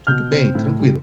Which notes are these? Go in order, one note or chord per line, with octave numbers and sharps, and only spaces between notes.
B2 F6 G6
C4
A2
G3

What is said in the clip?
Tudo bem, tranquilo.